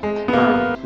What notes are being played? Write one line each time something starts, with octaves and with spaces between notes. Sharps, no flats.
G#3
B3
A#3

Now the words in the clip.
うん。